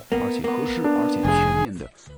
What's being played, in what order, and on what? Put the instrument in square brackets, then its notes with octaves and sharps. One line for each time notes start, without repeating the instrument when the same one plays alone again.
[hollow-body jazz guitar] A#3 B3
A#3 B3
[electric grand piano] D4
[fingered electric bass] F1 [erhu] G#4